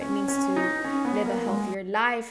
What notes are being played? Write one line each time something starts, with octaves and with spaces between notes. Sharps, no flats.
C#4
C#4
D#4
C#4
B3
A#3
G#3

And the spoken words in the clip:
It means to live a healthier life.